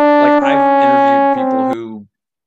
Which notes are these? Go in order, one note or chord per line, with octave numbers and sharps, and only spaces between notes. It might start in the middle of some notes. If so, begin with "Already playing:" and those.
Already playing: D4
C#4
C4